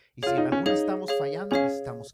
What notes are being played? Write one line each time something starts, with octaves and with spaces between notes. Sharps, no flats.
F4 G#4 C#5 F5
D#4
C#4
D#4 G#4 C#5 F5
G#4 C#5 F5
C#4 G#4 C#5 F5